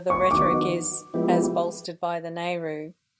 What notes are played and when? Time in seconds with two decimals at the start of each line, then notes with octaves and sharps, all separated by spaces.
0.10 C#6
0.30 D#3 F#3 B3 D#4 F#4 D6
1.14 F3 G#3 B3 E4 G4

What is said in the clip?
the rhetoric is as bolstered by the NAIRU,